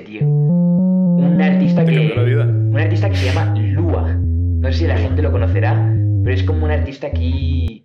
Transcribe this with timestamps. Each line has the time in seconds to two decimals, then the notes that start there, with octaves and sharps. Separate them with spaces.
0.21 D3
0.49 F3
0.78 F#3
1.06 F3
1.35 F#3
1.65 F3
1.79 E3
1.93 D#3
2.16 A2
2.23 A#2
2.51 A2
2.80 G#2
3.09 F#2
3.37 G#2
3.66 G2
3.85 F2
3.96 E2
4.10 F2
4.24 E2
4.38 F2
4.54 E2
4.82 F2
5.10 F2
5.25 E2
5.34 F#2
5.39 F2
5.53 G#2
5.69 A2
5.97 G#2
6.16 G2
6.26 F#2
6.54 E2
7.12 E2
7.41 E2